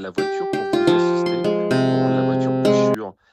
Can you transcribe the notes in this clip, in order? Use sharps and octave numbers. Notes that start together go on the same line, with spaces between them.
G4
G4
F4
F3
C6
G#3
C3
G#3